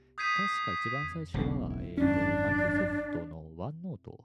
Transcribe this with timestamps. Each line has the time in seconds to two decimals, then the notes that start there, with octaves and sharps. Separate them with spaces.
0.18 D#6 G6 G#6 B6 C7 D#7
1.34 E1 B1 C#3
1.97 G#1 F#2 C#4 D4